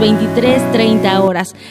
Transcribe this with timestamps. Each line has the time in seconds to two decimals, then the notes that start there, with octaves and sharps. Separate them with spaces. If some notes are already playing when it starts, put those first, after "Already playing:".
Already playing: G#2 E3 C#4 F#4
0.45 B2 F#3 C#4 E4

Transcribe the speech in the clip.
23.30 horas.